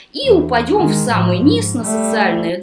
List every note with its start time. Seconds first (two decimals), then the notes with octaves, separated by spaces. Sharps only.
0.24 E2
0.76 D#3 G#3
1.10 A2 F3
1.41 G#2
1.82 G3 A3